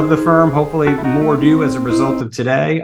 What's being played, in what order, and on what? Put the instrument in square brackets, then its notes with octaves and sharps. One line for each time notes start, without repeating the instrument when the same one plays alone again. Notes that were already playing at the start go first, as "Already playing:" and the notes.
Already playing: [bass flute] D#4 [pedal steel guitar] G#4 C5
[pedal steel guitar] F#4 A4
E4
D#4 F#4
A3
[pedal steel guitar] C4 [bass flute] D#4
[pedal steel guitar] C4 D#4 [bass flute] E4